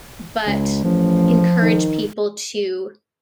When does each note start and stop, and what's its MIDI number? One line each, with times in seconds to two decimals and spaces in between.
0.46 0.80 37
0.84 1.47 33
0.84 2.01 53
1.62 2.04 51